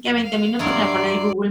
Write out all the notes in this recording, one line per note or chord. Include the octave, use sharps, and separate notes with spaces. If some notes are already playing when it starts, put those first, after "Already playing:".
F5
G2 F#3 E4 A#4 D5 D#5 C6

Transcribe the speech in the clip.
qué, 20 minutos, me voy a poner el Google